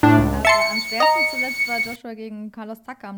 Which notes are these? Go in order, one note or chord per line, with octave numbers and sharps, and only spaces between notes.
A2 D4
C#2
E5 A5 C6 C#7
D#5 A#5